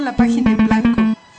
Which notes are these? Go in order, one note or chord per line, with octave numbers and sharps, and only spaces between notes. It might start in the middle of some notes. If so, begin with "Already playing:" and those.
A#3
A3
A3
A3
A#3
A3